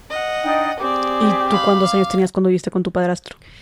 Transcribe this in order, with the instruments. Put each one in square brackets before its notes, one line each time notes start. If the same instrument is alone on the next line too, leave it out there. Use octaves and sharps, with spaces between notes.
[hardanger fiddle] D#5 F#5
[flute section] D4 D#4 G5
[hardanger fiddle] C4 D5 [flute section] G4 G#4 [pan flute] D6
[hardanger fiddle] F5 B5
F5